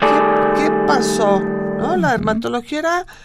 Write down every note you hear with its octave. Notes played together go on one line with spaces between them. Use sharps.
D#3 G3 A3 G#4 A4 D5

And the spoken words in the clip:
¿Qué, qué pasó? ¿No? La dermatología era,